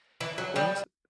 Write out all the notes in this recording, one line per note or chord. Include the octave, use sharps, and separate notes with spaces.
E3
F#3
G3 B3